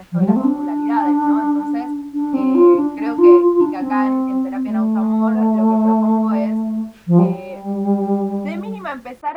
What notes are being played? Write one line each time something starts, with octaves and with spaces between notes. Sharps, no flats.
F3
G3
A3
C4
D4
D4
C4
F4
D4
D4
F4
F4
F4
D4
C4
A3
F3
G3